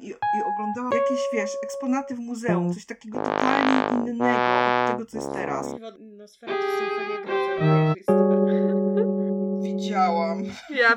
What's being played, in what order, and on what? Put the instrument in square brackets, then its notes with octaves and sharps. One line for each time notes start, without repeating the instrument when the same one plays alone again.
[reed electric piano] G#5
C#5
F3
[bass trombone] G#1
B2
C#2
[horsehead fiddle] G4 G#4
G4 C5
[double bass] D#3 [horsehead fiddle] E5
[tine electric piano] G3 F#4 G#4 C#5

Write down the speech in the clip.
i, i oglądała jakieś, wiesz, eksponaty w muzeum, coś takiego totalnie innego od tego, co jest teraz. Nosferatu Symfonię Grozy obejrzyj, stara. Widziałam. Ja